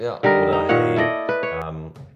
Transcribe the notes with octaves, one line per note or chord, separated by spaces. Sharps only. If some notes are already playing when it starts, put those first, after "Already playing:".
D3 G3 D#4 A#4
D#4
A#2 D#3 C#5 F#5
E4 A4 D5 D#5
B4
C#5